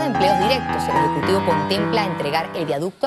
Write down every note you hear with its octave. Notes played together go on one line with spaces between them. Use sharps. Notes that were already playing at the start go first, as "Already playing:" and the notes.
Already playing: C#3 G#5
E2 G5
G#5
G5
E2 G#5
E2
B5
E3 A#5
G2
G2 A#5
E3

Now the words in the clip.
de empleos directos. El Ejecutivo contempla entregar el viaducto